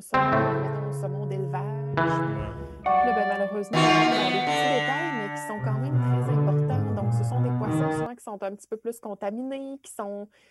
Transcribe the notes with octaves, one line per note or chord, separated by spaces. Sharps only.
C#3 C4
A2 A3
E3
C#2
F#3 G3 D5 F#5 C#6
D#3 F4 F#4
B3
D3
C3
B2
D3
G#2
A#2
B2
D#3